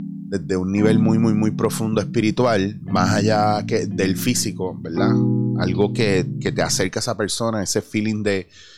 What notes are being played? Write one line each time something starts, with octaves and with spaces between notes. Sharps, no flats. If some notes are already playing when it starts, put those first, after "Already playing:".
Already playing: E3 G3 A#3 C#4
D3 F#3 B3
C#3 E3 G3 B3 D#4
A2 F3 A3 C#4
F3 G#3 C4 F4
B2 G#3 B3 D#4 F#4
D3 G3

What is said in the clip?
desde un nivel muy, muy, muy profundo espiritual, más allá que del físico, ¿verdad? Algo que, que te acerca a esa persona, ese feeling de,